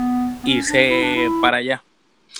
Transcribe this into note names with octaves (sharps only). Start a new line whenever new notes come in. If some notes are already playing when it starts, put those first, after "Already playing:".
Already playing: B3
B3
C#4
D4
E4
D4
E4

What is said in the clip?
irse para allá?